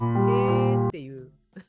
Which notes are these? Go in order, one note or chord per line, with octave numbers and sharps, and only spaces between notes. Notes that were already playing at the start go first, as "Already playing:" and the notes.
Already playing: A#2 B5
G3
A#2